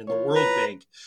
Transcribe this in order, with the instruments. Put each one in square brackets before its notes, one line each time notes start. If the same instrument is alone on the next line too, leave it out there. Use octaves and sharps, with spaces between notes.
[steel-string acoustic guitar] E3 F4 C#5
[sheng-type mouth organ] B4 A#5